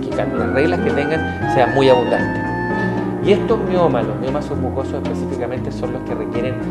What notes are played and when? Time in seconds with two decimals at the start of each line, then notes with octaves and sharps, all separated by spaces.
0.12 C4 E5
0.23 C#4
0.32 A#3 C4 F5
0.46 F#5
0.77 G#3 A#3 G5
0.89 F#5
1.01 G5
1.42 D#4 F4 G#5
1.57 G#5
1.63 A5
1.84 A#5
2.06 C4 D4 A5
2.70 F#3 G#3
3.25 G#3
3.34 F3 G3
3.66 F3 G3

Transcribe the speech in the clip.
que las reglas que tengan sean muy abundantes. Y estos miomas, los miomas submucosos específicamente, son los que requieren